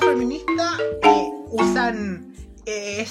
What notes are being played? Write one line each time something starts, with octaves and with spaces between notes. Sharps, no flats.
F#4 A#4 A#5
E4
A4 D5
D4 D#4 G#4 F5 F#5 A5
G3 B3 F4 G#5 A#5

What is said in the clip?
feminista eh, usan eh,